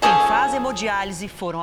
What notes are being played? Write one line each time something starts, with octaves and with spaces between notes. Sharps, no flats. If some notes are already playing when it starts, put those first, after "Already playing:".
F3 C#4 G#4 A4